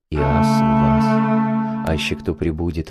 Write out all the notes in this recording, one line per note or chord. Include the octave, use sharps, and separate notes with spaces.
C#3 A3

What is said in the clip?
и ас в вас. Аще кто прибудет